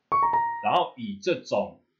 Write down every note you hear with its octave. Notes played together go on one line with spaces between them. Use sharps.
C#6
A#5
A#5